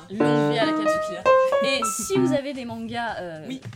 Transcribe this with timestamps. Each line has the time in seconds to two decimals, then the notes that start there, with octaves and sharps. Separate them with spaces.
0.20 D3
0.61 D#4
0.85 D#5
1.26 C5
1.52 C#5
1.82 E6
2.15 C3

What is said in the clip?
Longue vie à la Katsuki. Et si vous avez des mangas euh, Oui.